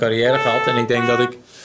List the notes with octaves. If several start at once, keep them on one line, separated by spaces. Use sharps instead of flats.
A4
F#4